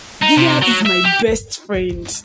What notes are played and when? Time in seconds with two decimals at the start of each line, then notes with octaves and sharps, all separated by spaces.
0.22 D#4
0.37 C3
0.62 F#3
0.85 E5
1.04 G4